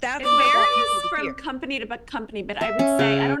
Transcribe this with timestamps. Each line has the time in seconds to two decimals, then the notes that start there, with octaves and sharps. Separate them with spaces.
0.24 D5
2.61 E5
2.79 C#4
2.99 C#3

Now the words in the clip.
that's it varies from hear. company to company, but I would say I don't